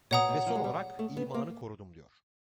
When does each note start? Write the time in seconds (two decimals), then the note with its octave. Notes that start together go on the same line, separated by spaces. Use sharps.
0.11 B2 C#5 F#5 A#5 D#6
0.29 B2
0.46 F3
0.55 G#3
0.64 G3
0.99 A3
1.17 B3
1.34 A#3